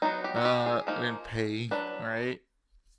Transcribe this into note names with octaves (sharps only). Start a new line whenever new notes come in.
F#3 B3 D#4 F#4
G4
F#4
G4
G#4
F3 A#3 D#4
F#3 A3 D4 B4